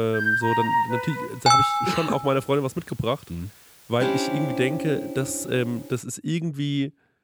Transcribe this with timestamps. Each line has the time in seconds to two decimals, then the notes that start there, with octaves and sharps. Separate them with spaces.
0.14 G6
0.41 A#5
0.90 B4
1.46 G#5 E6
4.00 C#4 D4 E4 G4 C5 C#5